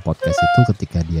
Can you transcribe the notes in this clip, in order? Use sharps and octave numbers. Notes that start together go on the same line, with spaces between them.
C5
C#5
F5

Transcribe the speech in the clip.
podcast itu ketika dia